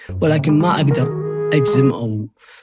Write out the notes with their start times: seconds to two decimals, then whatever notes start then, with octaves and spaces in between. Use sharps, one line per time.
0.09 F#2
0.28 A#2
0.39 C#3
0.49 G#3
0.60 G#3
0.70 F#3
0.81 E3
0.91 D#3 A#4
1.01 G#4
1.11 F#4
1.21 G#4
1.68 G#3
1.73 F#3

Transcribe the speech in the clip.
ولكن ما أقدر أجزم أو